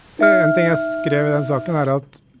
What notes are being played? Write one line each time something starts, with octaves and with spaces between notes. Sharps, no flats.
D#4 E5 F6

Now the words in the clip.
En ting jeg skrev i den saken, er at